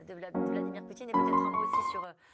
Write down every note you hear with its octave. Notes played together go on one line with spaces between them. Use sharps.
F#3 A#3 C#4
F#3 A#3 C#4 B5
C6
C#6
C6